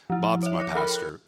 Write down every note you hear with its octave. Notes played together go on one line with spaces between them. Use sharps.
F3 E4
C#5 E5
D6 F#6 A#6 C#7
A4 A#4 G5 B5 F6
F#6